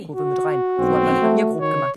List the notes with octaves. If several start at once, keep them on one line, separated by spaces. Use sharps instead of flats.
F#4
B1 C4
A3
D#3 C#5